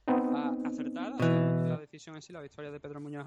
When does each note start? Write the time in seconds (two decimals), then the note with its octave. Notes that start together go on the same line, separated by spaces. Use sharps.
0.08 B3 C4 D#4
1.20 B2 E3